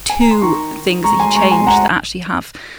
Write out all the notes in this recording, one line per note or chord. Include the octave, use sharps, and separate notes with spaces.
G#5
A#5
C6
D#3 A#5 C#6
D#3
G#3 A#5 C#6
G#5 C6
G#3 A#5 C#6
G#5 C6
F#5 A#5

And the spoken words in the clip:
two things that he changed that actually have